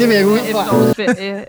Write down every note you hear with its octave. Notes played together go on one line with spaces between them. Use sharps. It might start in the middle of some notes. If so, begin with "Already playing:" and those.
Already playing: D3 G#3 A4
B2 A3 D4 A4